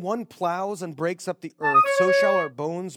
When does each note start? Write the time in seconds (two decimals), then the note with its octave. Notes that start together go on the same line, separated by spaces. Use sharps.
1.63 A5
1.74 D#6
1.85 C#5
1.96 C#5
2.06 C#5